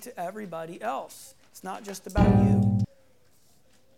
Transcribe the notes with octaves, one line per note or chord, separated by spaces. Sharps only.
A#1 G#2 D#3 G3